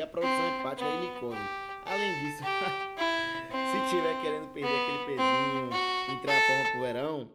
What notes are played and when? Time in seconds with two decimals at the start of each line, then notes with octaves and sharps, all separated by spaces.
0.22 C4
0.77 B3
1.32 G4
1.87 A4
2.43 G4
2.97 E4
3.52 C4
4.62 B3
5.17 C4
5.71 F#4
6.27 A4